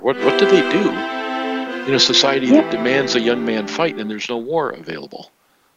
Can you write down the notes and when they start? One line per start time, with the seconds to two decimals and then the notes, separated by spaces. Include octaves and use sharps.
0.16 B3 E4 G4 C5
0.92 C4 E4 A4
1.68 B3 F4 C5
2.45 E3 A3 C4 E4 G4
3.21 A3 D4 G4